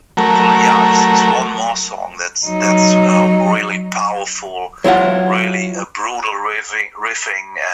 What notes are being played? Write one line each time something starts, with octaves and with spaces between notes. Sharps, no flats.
F#3 A3 A#4
F#3 D#4
F#3 E4 F4 F#5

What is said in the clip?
Yeah, it's, it's, one more song that's that's uh, really powerful, really a brutal riffing, riffing